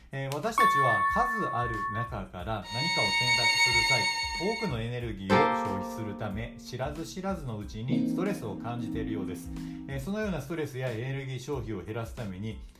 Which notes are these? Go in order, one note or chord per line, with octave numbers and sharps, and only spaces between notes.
C#6 A6
A#5 C#7
A#3 G4 A4 C5
E3 A#3 C4 D#4